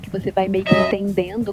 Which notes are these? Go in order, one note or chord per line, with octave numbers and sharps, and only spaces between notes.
F#2 F#3 D#5 E5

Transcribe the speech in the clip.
que você vai meio que entendendo